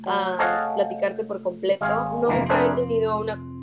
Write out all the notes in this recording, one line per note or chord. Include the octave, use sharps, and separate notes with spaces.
F#3
G#4 A4 C#5 D#5 F5 F#5
G#1 G#3 G#4 F5
G1 E3 G#3 A#3
A3 D4 G#4 A#4 B4 E5